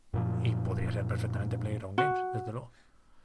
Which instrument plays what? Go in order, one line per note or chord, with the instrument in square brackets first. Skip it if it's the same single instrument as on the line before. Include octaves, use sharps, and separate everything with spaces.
[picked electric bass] F#2 A#2 F3
[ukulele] F#4